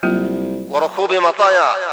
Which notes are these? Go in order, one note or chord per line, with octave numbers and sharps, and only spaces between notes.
C2 F#3 A#3 F4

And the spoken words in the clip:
وركوب مطايا